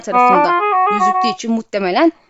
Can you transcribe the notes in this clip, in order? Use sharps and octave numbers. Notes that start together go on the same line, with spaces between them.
B3
D4
F4
G#4
F#4
G#4
F#4
F#4